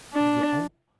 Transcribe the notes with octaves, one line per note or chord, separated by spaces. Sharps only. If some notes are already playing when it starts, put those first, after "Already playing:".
D4